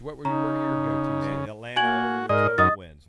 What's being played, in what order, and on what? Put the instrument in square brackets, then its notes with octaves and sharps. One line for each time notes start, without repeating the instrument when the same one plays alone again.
[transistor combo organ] C#3 [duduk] D#4 [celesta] A#5
[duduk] A#3 [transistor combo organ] F#4 [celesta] G#5 G#6 F#7
[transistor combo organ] G#2 D#4 D#5 [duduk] A#4 [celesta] D5
[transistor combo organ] F#2 D#4 [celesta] D#5 D#6 A6